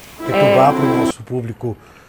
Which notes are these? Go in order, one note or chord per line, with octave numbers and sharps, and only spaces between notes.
D3 F#3 C4 E4
E4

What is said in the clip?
Ketubá é... para o nosso público